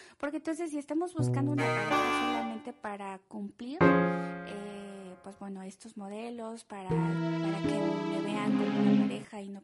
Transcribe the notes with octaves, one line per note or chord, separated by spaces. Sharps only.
B2
D#3
D2 D4 G5
F3 C#4 G#4 C5
E3 E4 A#4
D4 G#4
C#3 G#3 C4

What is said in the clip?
porque entonces si estamos buscando una pareja solamente para cumplir, eh, pues bueno, estos modelos, para para que me vean con una pareja y no